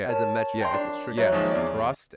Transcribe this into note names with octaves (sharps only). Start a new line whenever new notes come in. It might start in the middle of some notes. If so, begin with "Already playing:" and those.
A#4 C#5 A5
G5 A#5 C6
D4
F#3 C#5 E5 A#5
D#2 G#2 F3
E2 D5